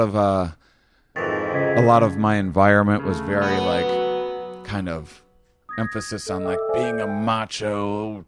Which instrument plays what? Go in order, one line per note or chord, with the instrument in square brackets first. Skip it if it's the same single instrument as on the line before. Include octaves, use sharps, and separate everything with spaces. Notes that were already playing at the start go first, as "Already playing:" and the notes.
[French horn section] F2 G#2 [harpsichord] D#3 E3 [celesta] A6
[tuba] C#3 [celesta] D#5 G#6 B6
[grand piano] C#3 A3
[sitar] B3
[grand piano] F#3
[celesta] D#6 G#6 A#6
A4 D#5 E6
A4 E5 G5 D6 E6
A4 C5 D5 E5 G#5
G6
G5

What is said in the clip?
of uh a lot of my environment was very like kind of emphasis on like being a macho